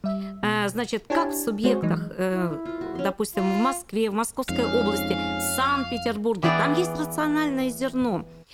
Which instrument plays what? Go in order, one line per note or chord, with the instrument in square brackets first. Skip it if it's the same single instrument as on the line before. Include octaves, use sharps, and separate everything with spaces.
[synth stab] G3 E5
B2
D4 E4 G4 C#5 G#5 A5
G#3 C4 F#4 G#4 C5 C#5
E3 F#3 G#3 D#4
[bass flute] E4
[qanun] F4
F#4
C#4 C6
[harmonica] F4
[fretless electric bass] F2 [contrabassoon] G#2 [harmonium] C#4 [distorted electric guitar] F5
[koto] E3 B3 G#4 D5 G5